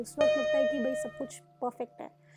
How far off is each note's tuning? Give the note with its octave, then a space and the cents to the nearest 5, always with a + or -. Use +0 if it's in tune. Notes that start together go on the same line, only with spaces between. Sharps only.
D#5 -30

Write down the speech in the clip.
उस वक्त लगता है कि भाई सब कुछ परफेक्ट है।